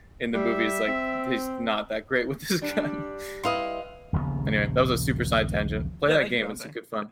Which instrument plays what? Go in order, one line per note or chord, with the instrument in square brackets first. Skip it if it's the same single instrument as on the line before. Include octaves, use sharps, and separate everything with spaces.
[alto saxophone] G3 [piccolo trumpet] E5
[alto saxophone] C4
[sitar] G3 D4
[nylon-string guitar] G3 E4 B4 [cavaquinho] D#5 F5 C6
[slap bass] D#1 A#1 C#3 B3